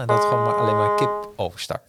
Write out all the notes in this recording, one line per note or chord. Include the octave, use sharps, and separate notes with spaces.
G#3